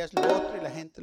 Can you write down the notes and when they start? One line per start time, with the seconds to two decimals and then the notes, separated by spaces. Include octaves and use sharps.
0.17 F#4
0.23 F#3
0.29 D#4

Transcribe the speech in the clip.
haz lo otro y la gente